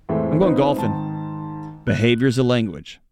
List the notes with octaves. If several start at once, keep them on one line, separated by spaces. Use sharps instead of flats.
F2 A2 E3 G#3 C4
C4 D#4 F4 B4
G#2 D#3 A5
F#6